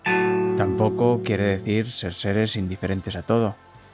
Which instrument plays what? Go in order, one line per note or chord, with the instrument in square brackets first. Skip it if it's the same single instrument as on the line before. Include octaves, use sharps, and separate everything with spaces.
[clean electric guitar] A2 F#3 A5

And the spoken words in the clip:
Tampoco quiere decir ser seres indiferentes a todo